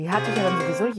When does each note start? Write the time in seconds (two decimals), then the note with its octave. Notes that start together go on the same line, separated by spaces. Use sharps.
0.12 C3 G#4
0.25 F4
0.36 F#4
0.47 A#3
0.60 C4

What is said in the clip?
Die hatte ich ja dann sowieso nicht.